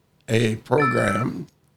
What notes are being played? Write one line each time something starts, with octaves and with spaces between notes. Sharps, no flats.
E6 A6 D7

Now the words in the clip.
a program